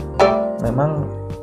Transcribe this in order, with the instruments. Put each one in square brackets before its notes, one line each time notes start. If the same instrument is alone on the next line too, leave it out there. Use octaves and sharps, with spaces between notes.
[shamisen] G3 A3 D5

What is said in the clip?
memang